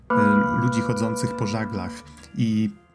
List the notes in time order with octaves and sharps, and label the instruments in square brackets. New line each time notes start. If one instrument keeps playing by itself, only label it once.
[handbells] A#3 B4 B5 D6 F6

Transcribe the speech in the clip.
y, ludzi chodzących po żaglach. I